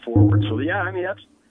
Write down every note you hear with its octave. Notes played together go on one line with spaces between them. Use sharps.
G#2